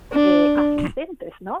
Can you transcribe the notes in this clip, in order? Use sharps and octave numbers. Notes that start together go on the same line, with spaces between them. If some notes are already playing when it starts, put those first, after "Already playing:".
D4